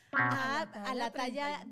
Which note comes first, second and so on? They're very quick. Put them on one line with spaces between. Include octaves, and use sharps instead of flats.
C#4 C4 B2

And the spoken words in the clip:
a, A la talla a la talla 31.